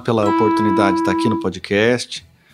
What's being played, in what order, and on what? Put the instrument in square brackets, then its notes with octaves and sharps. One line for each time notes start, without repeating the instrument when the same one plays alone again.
[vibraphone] E4 B5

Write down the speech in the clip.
pela oportunidade de estar aqui no podcast.